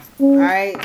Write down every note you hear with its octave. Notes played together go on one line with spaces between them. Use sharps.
C#4